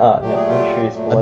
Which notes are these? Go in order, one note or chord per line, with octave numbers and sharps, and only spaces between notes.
A#2 F#3 A3 G4
G#4
F4 G4
A#2 F#3 A3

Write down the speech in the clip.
А, нет, ну еще есть А паладин.